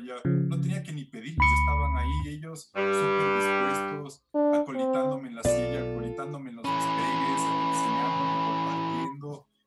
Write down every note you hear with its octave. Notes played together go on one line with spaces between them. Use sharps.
C#3 F3
D2 B5 C#7
G2 G3
D4
C4
B1 B2 B3 F4 A4 D5
E3 C#4 B5